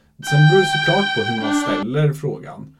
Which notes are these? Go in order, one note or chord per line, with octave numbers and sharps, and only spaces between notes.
G5
D4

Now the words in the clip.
Sen beror det såklart på hur man ställer frågan.